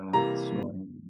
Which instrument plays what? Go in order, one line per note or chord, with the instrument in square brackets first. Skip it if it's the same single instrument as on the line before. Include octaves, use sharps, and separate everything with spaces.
[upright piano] C3 E3 G3 A#3 A#5